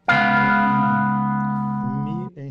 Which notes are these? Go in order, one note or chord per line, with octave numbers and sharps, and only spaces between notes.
C#2 A#2 B3 F5